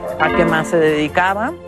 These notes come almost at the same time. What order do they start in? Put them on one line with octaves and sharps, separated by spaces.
F4 C4 A4 A3